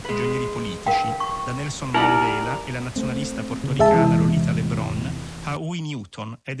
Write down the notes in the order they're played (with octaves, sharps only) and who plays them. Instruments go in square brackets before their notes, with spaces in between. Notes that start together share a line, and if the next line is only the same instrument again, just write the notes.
[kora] G#3 B4
[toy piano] A#4 F5 G5
C#6
[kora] G3 E5 F#5 [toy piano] D#4 E4 [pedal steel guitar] A#4 D5
[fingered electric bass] A3 C4
C#3
[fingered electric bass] E2 C3 G#3 [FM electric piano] G#4 E5 A5
[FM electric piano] E3